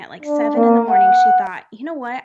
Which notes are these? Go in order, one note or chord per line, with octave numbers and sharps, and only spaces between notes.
D4
A#3
F#5